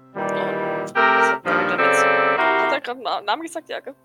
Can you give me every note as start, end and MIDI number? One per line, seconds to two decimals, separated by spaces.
0.15 0.88 46
0.15 0.88 51
0.15 0.88 52
0.15 0.88 55
0.95 1.32 48
0.95 1.32 57
0.95 1.32 67
0.95 1.32 70
1.45 1.73 43
1.45 1.73 46
1.45 1.73 51
1.45 1.73 53
1.78 2.34 42
1.78 2.34 49
1.78 2.34 60
1.78 2.34 69
1.78 2.34 74
1.78 2.34 76
2.37 2.73 48
2.37 2.73 64
2.37 2.73 66
2.37 2.73 67
2.37 2.73 70
2.37 2.73 84